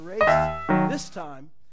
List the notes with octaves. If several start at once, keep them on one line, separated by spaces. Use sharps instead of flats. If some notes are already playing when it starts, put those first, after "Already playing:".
D#5
D#2 E5
D#3 F#3